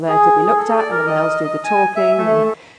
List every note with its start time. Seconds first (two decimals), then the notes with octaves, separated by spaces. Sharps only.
0.08 G#4
0.39 G#4
0.57 A4
0.78 D5
0.91 A#4
1.07 D#5
1.44 D#5
1.64 G#5
1.96 E5
2.18 A3